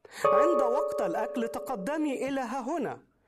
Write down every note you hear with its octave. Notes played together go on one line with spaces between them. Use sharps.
G#4 A4 C#5 D5 C#6 D#6